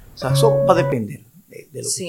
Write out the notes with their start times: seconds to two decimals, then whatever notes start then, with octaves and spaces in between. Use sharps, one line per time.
0.22 D5
0.29 C#3 C#5
0.75 C#3 B4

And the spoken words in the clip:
O sea, eso va a depender de, de lo Sí.